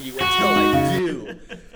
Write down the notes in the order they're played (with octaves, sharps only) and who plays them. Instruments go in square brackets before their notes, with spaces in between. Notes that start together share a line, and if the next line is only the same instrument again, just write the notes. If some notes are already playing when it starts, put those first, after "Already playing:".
[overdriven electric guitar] F#4 [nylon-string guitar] G#4
[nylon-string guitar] G#3
D#4
C#3